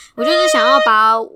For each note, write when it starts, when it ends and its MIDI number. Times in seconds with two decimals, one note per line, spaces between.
0.20 0.86 75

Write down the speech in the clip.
我就是想要把